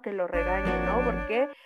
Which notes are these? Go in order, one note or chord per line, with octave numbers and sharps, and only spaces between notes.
G#1 D4 C#5
F2 A#3 F#4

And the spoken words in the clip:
que lo regañe, ¿no? ¿Por qué?